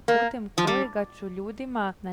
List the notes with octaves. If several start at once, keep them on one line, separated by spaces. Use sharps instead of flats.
A#3
F3
G3